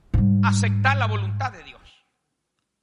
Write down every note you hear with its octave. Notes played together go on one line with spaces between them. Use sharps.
G#2 G3